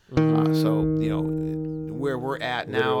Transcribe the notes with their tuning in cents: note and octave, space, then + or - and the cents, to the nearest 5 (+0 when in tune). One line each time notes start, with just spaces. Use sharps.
D#3 +15